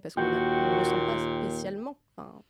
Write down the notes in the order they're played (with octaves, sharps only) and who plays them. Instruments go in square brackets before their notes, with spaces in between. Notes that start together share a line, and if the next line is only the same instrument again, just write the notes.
[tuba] D#2 [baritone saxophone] A#2 [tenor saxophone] F#4 [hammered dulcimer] G5